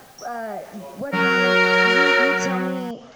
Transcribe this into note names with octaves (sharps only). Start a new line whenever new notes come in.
F#3 A#4